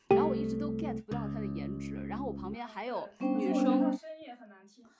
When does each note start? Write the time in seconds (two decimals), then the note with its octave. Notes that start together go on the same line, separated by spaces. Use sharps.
0.11 C2 A3 G4
1.11 C#2
3.20 G3 B3 C#4 D4 C5 G5